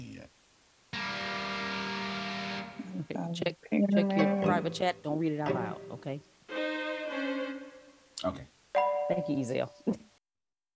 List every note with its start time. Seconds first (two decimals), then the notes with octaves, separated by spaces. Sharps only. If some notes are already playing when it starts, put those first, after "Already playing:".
0.94 G3 A#3
4.19 C4 C#5 F#5 G5
4.42 A1 G2 D#6
5.46 F#3 G3 D#4
6.50 D#4 C5
7.08 C#4 D4 C5
8.75 D5 F#5 B5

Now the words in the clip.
you yet. Okay. Um, Check check your private chat. Don't read it out loud. Okay. Okay. Thank you, Ezel.